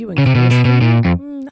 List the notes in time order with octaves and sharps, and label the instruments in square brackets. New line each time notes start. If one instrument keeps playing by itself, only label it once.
[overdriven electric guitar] C#3
C3
B2
B2
B2
A#2
F2